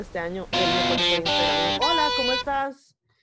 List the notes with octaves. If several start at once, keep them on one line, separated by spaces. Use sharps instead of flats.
B2 F4
F3
G3 D4
B4